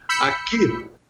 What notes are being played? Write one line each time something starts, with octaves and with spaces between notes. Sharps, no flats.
B5 E6 G6 B6 C#7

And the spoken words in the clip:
aqui,